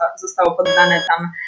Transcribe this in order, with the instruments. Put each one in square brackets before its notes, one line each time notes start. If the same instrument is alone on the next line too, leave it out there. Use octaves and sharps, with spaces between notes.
[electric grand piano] C#5 [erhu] G#6